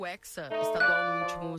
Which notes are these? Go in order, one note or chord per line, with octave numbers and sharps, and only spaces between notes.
A3 D#4
F4 D5 F#6
F3